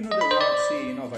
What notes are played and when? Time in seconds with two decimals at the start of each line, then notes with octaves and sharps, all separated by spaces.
0.11 D#5
0.21 B5
0.31 C5
0.41 D5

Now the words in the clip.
no The Roxy, em Nova